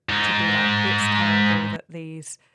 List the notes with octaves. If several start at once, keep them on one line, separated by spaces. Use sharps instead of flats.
G#2 D#4